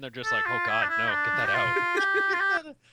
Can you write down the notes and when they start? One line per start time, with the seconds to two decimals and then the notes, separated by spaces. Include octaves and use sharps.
0.25 A4
0.46 F4
0.68 E4
0.83 D4
0.89 E4
1.11 D4
1.45 G4
1.54 F4
1.97 G4
2.33 F4
2.40 G4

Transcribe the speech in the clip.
They're just like, "Oh God, no, get that out." Get that-